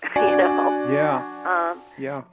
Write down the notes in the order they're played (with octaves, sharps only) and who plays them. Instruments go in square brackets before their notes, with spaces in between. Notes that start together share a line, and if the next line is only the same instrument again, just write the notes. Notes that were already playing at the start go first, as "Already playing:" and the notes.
[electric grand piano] D4 F#4 D5 G#5